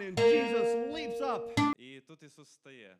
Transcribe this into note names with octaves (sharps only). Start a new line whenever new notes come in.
A#3
D4